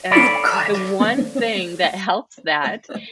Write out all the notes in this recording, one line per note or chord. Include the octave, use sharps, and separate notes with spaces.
A4 C#5 D5 F5 B5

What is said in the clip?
And oh, the one thing that helps that